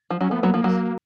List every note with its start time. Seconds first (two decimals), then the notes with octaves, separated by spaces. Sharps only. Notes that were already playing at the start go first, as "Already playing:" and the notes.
0.10 F3
0.21 F#3 C#4
0.31 F3 B3
0.43 F#3 B3
0.54 F3 A#3
0.64 F#3